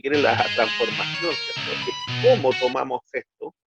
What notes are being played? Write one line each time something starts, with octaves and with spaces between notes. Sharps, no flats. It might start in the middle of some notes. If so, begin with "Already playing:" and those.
G#2
G#3
G#3
D#3
C#5
A#4
C#2
B5
B2
F#4